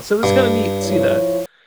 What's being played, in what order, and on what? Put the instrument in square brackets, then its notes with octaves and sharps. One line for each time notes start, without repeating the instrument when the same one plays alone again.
[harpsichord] G2
[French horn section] F3 E4 C#5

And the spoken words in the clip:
So it was kind of neat to see that.